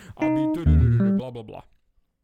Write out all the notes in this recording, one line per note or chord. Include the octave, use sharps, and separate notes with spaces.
D#4
D#2
A#2
G3